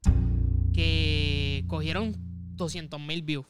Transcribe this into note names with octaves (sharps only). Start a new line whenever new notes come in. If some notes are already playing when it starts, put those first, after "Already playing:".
A#1 F2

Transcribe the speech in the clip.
que cogieron 200 mil views.